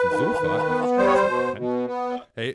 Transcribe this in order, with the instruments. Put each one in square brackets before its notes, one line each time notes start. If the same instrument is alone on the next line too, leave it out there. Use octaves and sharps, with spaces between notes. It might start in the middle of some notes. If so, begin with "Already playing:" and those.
Already playing: [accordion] B4
D#3
D#3
B3
G3 C5
C#5
C5
B2
B2
B3